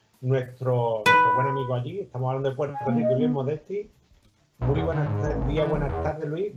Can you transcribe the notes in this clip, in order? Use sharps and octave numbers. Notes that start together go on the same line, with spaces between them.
B4
G#5
A#3
D#5
B3
B1
E2
D3
G#2
A1
G#1
E3
D1
E2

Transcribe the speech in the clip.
nuestro, nuestro buen amigo allí. Estamos hablando de Puerto Rico, Luis Modesti. Muy buenos días, buenas tardes, Luis.